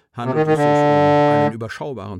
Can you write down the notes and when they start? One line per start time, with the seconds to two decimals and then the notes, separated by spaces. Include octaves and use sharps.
0.24 C3
0.34 D#3
0.46 D#3
0.56 D3